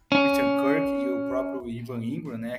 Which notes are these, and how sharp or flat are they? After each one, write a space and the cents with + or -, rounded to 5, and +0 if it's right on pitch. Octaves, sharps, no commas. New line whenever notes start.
C#4 +15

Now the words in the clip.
Christian Kirk e o próprio Ivan Ingram, né?